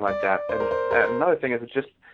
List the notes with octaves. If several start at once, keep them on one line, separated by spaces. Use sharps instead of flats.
D5
C5
A#4
C5
A#4
C5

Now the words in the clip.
like that. And, and another thing is it just